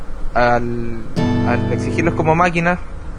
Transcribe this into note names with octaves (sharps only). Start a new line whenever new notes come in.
G2 B2 E4 A4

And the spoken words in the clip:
al, al exigirlos como máquinas,